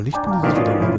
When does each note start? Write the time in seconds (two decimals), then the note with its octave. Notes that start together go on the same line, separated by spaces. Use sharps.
0.12 D4 D5 G5 G#5 A#5
0.28 F5 A5 A#5
0.43 D#3 E3 A#3 D4 G4 C5
0.55 D#3 C#4 F4 F#4 D5 D#5
0.80 C3 F3 E4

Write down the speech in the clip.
liegt denn dieses Villanova